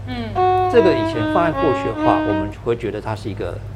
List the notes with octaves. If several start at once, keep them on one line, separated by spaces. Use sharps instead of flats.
F#4
E4
D#4
C#4
D#4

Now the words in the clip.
嗯，这个以前放在过去的话，我们会觉得它是一个